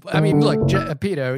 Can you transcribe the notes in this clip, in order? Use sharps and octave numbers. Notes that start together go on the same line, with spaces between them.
D#3
D3
A3
F#1
E6